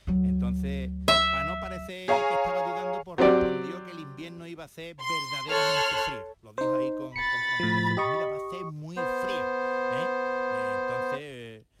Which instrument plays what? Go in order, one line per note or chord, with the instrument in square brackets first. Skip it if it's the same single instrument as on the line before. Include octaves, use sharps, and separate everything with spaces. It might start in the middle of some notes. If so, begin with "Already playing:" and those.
[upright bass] D2 F#3
[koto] E5
[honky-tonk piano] G#4 C#5 F5 G#5 A#5
[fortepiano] F#3 C4 G4 D5
[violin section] C6
A4 C#5 C6 F6 F#6
[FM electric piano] D#4 C5
[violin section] B5 A6 [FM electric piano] C#7
[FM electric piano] A2 F3
G4 D#5 C#6
[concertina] B3 C5